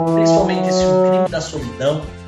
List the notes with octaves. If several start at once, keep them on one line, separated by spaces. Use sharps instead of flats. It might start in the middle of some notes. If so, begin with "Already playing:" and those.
Already playing: E3
F#3